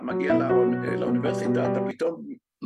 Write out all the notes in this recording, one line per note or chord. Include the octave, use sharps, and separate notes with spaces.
F#3
B2 E4
F#3 F#4
B2
F#3
B2
G3
B2
G3